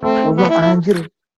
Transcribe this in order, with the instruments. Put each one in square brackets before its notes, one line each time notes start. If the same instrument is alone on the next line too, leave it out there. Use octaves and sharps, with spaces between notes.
[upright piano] A3 [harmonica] C4
[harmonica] B3
E4
E4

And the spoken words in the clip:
gue bilang anjir,